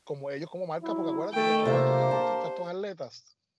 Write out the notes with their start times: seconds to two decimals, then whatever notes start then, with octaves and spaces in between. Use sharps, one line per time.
0.82 F#3 E4
1.32 D#3 A3 G5
1.65 C3 A#3 D4 F4 G4 C5 E5
2.11 A5